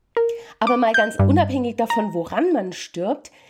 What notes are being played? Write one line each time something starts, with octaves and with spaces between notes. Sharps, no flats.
A#4
D6
G6
G2
A#5